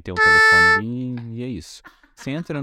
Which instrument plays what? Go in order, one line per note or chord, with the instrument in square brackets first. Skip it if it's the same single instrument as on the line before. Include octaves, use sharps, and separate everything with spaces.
[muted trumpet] A4